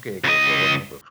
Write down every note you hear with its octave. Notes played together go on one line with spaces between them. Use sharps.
C#2 D#5